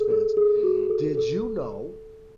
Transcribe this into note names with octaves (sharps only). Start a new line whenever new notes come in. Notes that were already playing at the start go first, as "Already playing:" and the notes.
Already playing: G#4 A4
A4
G#4
F#4
A4
A4